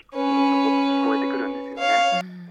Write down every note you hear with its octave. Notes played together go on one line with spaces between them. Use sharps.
C#4 B4
C#5 F5